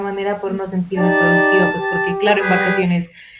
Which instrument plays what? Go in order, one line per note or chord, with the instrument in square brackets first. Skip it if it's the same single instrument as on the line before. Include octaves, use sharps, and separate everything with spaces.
[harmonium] D#4 G4 D5 [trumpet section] A5
[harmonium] G4
[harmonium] G3 [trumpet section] G4 G#4 B4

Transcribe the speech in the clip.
manera por no sentirme productiva, pues porque claro, en vacaciones